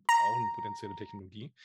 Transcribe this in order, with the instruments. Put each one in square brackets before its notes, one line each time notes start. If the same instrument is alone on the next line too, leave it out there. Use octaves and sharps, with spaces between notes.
[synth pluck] A#5